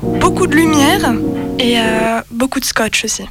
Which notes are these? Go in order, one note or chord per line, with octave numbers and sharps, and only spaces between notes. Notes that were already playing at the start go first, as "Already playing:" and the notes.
A#1 A#2 F#3 A#3 D#4
G#2 D#3 A#3 F4
B2 F#3 A#3 C#4
D#3 F#3 B3 F4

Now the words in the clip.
beaucoup de lumière et euh, beaucoup de scotch aussi.